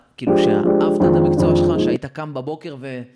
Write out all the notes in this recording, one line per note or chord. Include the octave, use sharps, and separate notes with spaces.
F3 G#3 D4 G4
F3 G#3 D4 G4
F2 D#3 G#3 D4 F4
F2 D#3 G#3 D4 F4
A#2 F3 G#3 D#4